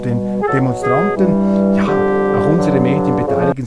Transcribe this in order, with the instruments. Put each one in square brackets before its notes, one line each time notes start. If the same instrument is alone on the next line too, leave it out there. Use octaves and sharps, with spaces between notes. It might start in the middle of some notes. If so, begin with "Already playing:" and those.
Already playing: [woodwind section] B2 G3
G#4
B2 F#3 A4
G#4
G2 E3 G3
F2 D3 G3 G4
G2 D3 F#3
F2 C#3 F3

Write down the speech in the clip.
den Demonstranten. Ja, auch unsere Medien beteiligen